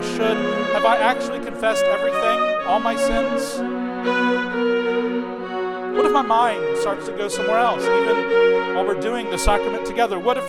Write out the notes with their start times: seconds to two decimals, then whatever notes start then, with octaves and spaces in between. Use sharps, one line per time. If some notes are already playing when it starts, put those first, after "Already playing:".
Already playing: F3 G#3 B3
0.24 C#5
0.72 F3 A#3 C#4
1.66 F#3 C#4 C#5
2.13 D#5
2.60 D#3 A#3 C#4 C#5
3.55 F#3 B3
4.02 B4
4.49 F#3 B3 A#4
5.44 F#3 B3 F#4
5.92 G#4
6.38 D#3 F#3 C#4 A#4
7.33 F#3 C#4 B4
7.80 A#4
8.27 F#3 C#4 A#4
9.22 F#3 C#4 A#4
10.16 F3 C#5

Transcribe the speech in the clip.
should? Have I actually confessed everything, all my sins? What if my mind starts to go somewhere else, even while we're doing the sacrament together? What if